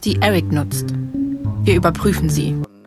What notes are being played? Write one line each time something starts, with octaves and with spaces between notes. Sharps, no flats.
G2
C3
C#4
G#2
C#2
D2
D3